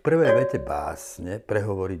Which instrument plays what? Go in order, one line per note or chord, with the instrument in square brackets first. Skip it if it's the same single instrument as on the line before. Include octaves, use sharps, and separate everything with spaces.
[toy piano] F#4 C#5 D5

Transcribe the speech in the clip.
prvej vete básne prehovorí